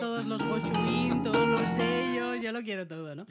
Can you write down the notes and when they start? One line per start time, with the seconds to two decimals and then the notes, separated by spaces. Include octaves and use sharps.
0.16 C#3
0.39 D#2 A#4
0.63 F1
0.74 G#4
0.86 F1
1.10 C#3
1.33 D#2 A#4
1.57 F1 F#4
1.79 F4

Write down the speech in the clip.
todos los Goshuin, todos los sellos, yo lo quiero todo, ¿no?